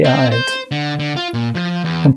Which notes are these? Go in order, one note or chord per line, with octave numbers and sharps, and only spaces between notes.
C4
C5
D3
D3
F4
A#2
F3
E2